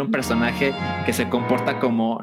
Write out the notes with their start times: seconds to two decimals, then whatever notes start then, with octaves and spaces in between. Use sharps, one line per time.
0.17 D#2 D3 F#3 A#3 D#4 F5
0.74 F#2 F3 G#3
1.30 A#2 G#3 B3 D#4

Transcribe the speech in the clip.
un personaje que se comporta como